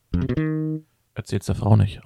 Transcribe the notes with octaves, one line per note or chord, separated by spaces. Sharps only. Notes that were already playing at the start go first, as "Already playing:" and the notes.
F2
C3
B2
D#3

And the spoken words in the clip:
Erzähl's der Frau nicht.